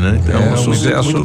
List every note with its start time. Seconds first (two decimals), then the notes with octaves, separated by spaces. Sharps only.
0.08 E2
0.33 A2
0.37 G#2
0.67 D#3
0.96 D#3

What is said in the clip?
né? Então, é, um, um sucesso muito